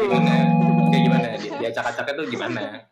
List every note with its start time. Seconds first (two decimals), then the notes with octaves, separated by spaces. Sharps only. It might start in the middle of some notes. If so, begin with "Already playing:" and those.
0.11 E3 F#3 A#3 G#5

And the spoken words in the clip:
gimana? Kayak gimana? Dia, dia acak-acaknya tuh gimana?